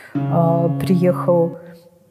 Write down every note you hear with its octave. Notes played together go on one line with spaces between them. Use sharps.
C#3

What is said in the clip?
а, приехал